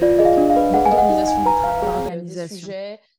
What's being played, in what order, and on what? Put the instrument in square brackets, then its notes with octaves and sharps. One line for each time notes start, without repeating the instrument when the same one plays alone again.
[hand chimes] F4 [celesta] D5
[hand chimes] G#4 [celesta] D#5
[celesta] F5
[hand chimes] D4
[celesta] F5
[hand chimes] B4
[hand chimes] G#4 [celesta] F#5
[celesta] G#5
[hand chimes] D#5
[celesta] F#5
[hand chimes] D#4
G#5
[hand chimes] B4 [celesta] A#5
[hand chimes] F5
G#4